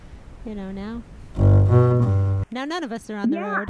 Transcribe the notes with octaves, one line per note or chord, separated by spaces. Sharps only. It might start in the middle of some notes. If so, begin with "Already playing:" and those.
G1
B2
G2